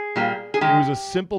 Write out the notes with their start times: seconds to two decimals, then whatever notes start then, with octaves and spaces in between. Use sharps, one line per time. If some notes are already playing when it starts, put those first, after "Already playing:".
Already playing: G#4
0.16 A#2 G3 A#3
0.54 G#4
0.61 D#3 G#3 G4